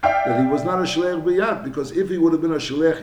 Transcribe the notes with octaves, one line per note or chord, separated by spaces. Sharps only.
D5 E5 F5 G5 F6 C7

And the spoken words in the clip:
that he was not a shleich biyad because if he would have been a shleich